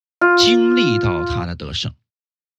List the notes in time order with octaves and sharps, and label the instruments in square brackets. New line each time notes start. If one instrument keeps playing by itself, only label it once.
[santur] F4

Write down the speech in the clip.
经历到他的得胜。